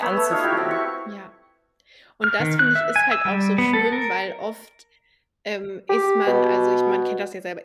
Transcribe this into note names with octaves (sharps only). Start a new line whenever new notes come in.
B3 C#5 B5 E6
A3
D#4 F4 F#4 C#5
E4 F#4 G4
C4
C#6
F6
D#3
F#6
E5
G#5
E6
G3
B3
A4
A#4
G4
B2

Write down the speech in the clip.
anzufangen. Ja. Und das finde ich ist halt auch so schön, weil oft ähm, ist man, also ich, man kennt das ja selber.